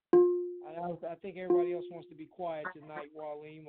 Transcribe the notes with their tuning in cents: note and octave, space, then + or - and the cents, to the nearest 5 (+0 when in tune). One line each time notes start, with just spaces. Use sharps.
F4 +25
F4 +25